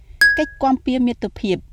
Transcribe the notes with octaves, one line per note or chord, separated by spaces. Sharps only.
G#6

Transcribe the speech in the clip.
កិច្ចគាំពៀមាតុភាព